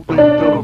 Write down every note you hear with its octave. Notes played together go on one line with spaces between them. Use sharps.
D4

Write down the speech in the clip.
day till I